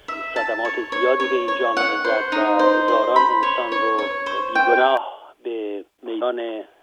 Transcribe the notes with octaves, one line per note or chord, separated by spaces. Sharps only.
E5
A5
C#5
C#5
C#5
C#5
F#5
C5
D#4
C5
C5
B5
C#5
C#5
C#5
C5
G5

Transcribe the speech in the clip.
صدمات زیادی به این جامعه زد و هزاران انسان رو بیگناه به میدان